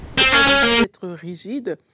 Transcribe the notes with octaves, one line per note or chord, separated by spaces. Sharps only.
C4
C#4
C#4
A#3